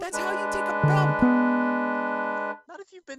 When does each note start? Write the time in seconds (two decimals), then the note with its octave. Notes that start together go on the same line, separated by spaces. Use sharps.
0.13 G#3 D4 B4
0.83 D3
1.22 B3